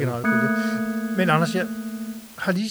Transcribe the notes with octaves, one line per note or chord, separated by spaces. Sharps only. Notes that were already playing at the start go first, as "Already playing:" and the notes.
A3 A#3 D#6 F#6 G#6 C#7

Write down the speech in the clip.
generelle billede. Men Anders, jeg har lige